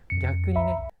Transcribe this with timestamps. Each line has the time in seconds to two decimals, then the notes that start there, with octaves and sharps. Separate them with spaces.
0.10 F2 C#7
0.55 B1 E5 A#5 B5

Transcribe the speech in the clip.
逆にね